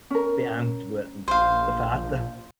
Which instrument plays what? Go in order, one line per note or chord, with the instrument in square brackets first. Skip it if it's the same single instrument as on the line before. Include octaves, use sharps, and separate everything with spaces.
[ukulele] C#4 A#4
[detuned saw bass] A#1 [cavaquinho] C5 F5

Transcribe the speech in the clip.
beantworten. Der Vater